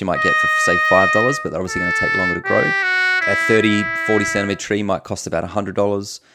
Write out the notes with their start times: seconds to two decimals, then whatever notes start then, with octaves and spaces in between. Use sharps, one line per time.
0.16 D#5
1.69 A4
2.45 G4
2.83 F#4
3.21 E4
3.59 E4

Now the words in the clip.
you might get for say five dollars, but they're obviously going to take longer to grow. A 30, 40 centimeter tree might cost about $100.